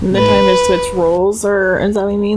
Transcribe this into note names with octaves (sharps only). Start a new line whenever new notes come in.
B4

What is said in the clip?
The time know. to switch roles or is that what you mean?